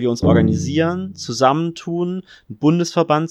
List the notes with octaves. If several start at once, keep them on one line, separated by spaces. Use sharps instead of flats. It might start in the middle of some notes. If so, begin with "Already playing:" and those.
F#2 D3 F3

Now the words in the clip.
wir uns organisieren, zusammentun, ein Bundesverband